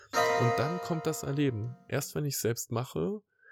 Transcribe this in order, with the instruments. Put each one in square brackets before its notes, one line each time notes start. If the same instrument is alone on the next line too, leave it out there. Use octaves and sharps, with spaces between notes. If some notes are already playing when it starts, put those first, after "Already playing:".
[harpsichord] C4 A#4 C5 D#5 F5 B5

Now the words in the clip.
Und dann kommt das Erleben. Erst wenn ich selbst mache